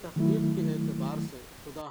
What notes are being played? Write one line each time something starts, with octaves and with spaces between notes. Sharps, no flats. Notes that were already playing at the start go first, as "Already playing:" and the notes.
D#3 F#3 A3 E4